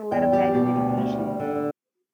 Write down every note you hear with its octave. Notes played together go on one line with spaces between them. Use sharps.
E2 G5
G3 G4
B2 G4
D2
D2
G3
D3